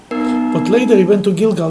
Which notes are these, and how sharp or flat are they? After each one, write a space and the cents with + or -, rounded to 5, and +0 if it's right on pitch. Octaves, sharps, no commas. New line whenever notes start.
B3 +0 D#4 -10 A#4 +0